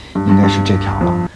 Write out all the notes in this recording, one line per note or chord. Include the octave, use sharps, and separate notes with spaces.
G2
G2
G2
F2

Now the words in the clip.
应该是这条了，